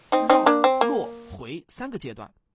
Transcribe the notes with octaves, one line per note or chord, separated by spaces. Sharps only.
C4 D#4
C4 D#4
A#3 D4
C4
A#3